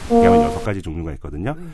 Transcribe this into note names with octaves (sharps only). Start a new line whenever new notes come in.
A#3